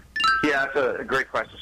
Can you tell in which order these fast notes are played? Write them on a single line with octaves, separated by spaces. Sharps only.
A6 F7 E6 G6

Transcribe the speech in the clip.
Yeah, it's a great question.